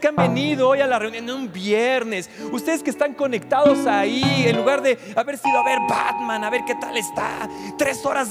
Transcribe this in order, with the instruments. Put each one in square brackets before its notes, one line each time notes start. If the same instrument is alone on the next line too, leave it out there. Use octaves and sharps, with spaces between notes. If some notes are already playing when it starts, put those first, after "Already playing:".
[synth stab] C3 E3 F3
[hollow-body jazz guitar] C#4 E4
C3 E3 C4 C#4 C#5 G5
F#4 D5 F5 B5
[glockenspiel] G#5 A#5 D#7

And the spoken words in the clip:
que han venido hoy a la reunión un viernes, ustedes que están conectados ahí, en lugar de haber sido a ver Batman, a ver qué tal está, tres horas